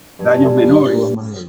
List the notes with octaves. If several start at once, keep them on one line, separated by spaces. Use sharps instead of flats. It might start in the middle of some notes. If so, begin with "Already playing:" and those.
G2 G#5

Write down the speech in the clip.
daños menores.